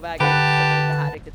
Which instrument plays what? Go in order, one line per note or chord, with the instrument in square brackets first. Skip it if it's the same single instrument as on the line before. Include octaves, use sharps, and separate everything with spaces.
[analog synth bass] D3 [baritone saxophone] G4 [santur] B4 F#5 [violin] A5